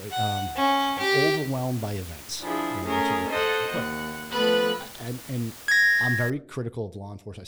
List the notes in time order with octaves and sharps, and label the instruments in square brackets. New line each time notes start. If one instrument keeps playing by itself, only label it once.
[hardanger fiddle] F#5
C#4
G4
[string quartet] F3 D4 E4 G#4
A3 C#4 G#4 A#4
A4 C5 D#5 F#5
D#2 F#5
F3 A3 B3 A4 B4 F#6
[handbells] G#6 A#6